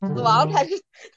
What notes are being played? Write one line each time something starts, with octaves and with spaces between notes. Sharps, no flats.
G3
D3
B2
D#3